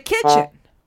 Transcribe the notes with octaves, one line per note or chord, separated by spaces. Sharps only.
D3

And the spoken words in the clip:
kitchen.